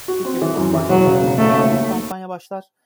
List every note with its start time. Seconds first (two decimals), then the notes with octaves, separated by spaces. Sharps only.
0.08 F#4
0.25 C4
0.42 E3
0.57 F#2
0.73 E3
0.89 E1 F#3
1.06 C#3
1.23 E1
1.38 C#3 A3
1.55 D#2
1.71 D#2